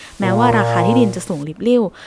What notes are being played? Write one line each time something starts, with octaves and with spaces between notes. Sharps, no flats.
A#2